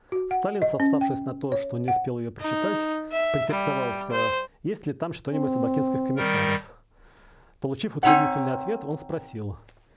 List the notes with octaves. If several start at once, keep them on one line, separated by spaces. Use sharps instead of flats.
F#4
F#5
D#5
C#4
G5
C#5
F#5
D#4
E5
G3
C5
C4
D#3 G3 A#4
C4 D#4 C#5 E5 F#5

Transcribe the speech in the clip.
Сталин, составшись на то, что не успел ее прочитать, поинтересовался, есть ли там что-нибудь о бакинских комиссаров. Получив утвердительный ответ, он спросил,